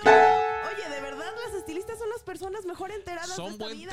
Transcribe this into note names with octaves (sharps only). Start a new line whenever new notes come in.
A4 E5 F#5 G#5 A5